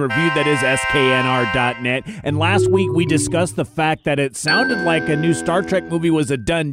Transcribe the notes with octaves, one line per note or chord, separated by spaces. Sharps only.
C5 E5 G5 A#5 C6
G#2
E4
F#4
B5
C3
D4
A2
F#2 G6
E2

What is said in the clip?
Reviewed, that is SKNR.net. And last week we discussed the fact that it sounded like a new Star Trek movie was a done